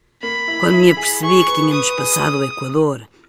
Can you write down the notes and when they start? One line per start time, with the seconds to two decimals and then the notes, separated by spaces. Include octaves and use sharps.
0.23 A#3 B5
0.48 E4
0.73 E4
0.97 G#4
1.23 G#4 C#6
1.47 B4
1.72 B4 D#6
1.98 G#4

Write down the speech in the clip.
Quando me apercebi que tínhamos passado o Equador,